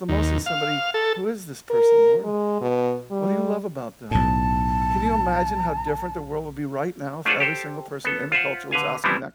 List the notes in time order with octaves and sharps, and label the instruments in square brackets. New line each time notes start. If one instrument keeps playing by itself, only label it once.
[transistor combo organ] D#2
F5
A4
[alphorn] A#4
G#3
B2
G3
[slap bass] B1 A2 [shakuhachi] A5
[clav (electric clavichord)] A3 D4 F4 G#4 C5 F#5
G4 A4 C5
B3 A4
F4 C5 E5 F#5
D3 B4 F5 G#5
E3 F3 G3 B3 C4 E4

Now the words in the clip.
the most in somebody, who is this person, Lord? What do you love about them? Can you imagine how different the world would be right now if every single person in the culture was asking that